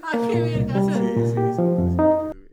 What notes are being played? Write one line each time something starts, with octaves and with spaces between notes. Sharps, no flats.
A#3
A#2
C2
G3
A#3
A#2
G4
F3
F2
D#4